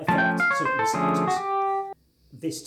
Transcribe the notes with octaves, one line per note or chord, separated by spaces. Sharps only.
F3 A3 C#4 A5
G5
F5
C#5
C5
A4
D3 F3 A3 C#4 G#4
F#4
G4